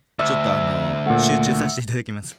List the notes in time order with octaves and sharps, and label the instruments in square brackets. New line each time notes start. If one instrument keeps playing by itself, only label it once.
[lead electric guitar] D2 [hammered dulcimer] E5
[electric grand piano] A#2 A3 [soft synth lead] F#5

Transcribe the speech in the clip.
ちょっとあの集中させていただきます。